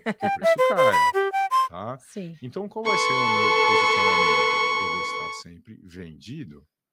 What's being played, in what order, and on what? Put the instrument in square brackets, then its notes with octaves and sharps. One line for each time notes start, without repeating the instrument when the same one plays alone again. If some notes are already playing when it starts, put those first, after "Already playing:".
[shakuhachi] G5
E5
C5
C5
B5
G4
G5
C6
[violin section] A4 B4 C6 [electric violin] C#6